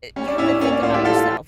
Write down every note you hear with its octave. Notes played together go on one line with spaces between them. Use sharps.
G3 C#4
D4
A2 C#4 E4
D4
A#3 C#4
D4
A2 D4 F4
E4 G4
G3 F4 A4